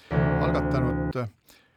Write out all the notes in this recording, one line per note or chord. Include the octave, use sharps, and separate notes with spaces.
D2 C3 E3 A3